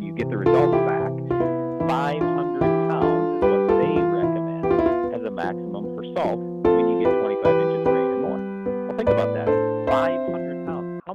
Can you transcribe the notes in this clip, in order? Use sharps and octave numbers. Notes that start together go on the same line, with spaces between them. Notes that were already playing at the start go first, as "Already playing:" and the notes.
Already playing: E3
C3
F4 A4
E3
E4 G4
C3
F4
B3 E4
E3 E4
D4 F4
E3 E4 G4
D4 F4 A4
G3 G4 B4
F4 A4
E3
F4
E3 E4
B3 G4
F4
E4
F4
B3
F3
B3
F3
C4 F4 A4
E4 G4 B4
E3 G4 B4
C4 G4 B4
G3
B3
A2 B4 D5
D4 A4 C5
C4 C5 E5
F3
F3